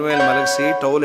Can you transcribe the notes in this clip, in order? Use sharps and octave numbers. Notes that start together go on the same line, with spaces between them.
C#5 F#5 B5 G6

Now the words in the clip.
ಮೇಲೆ ಮಲಗಿಸಿ ಟೌಲ್